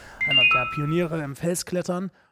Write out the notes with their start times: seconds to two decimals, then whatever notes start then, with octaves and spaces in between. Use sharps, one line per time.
0.21 C7
0.31 F7
0.41 D#7
0.51 E6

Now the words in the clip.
einer der Pioniere im Felsklettern.